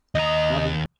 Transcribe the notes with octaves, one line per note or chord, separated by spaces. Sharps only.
D#2 D#5 A#5